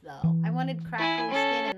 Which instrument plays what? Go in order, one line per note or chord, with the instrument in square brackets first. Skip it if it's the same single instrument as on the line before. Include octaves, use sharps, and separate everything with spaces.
[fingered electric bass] E3
[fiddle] E4 G#5
C#4 A4